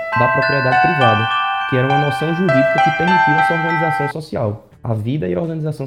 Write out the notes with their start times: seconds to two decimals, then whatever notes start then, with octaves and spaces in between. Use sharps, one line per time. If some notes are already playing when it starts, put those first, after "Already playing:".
Already playing: E5
0.12 A5 C6 G6 B6 E7
0.42 F#6 A6 E7
0.71 F#5 F#6 A6 E7
1.01 G5 D6 A6 E7 G7
1.31 D6 A6 E7 G7
1.60 G6 D7 G7
1.90 G5 G6 D7 G7
2.19 G6 B6 E7
2.49 E5 G6 B6 E7
2.78 G5 E6 G6 C7 F#7
3.08 A5 E6 G6 C7 F#7
3.38 G5 A5 E6 B6
3.67 A5 E6 B6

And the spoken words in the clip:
da propriedade privada, que era uma noção jurídica que permitiu essa organização social, a vida e a organização